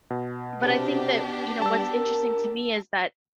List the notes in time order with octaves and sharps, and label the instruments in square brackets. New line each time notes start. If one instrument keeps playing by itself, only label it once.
[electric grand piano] B2
[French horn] C3 [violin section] B3 D4 G4
[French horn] G3 [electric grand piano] A5 E6
[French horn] A#4